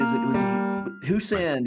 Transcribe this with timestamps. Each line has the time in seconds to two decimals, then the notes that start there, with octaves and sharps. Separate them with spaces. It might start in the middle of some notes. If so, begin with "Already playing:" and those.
Already playing: A#3 F6
0.34 G3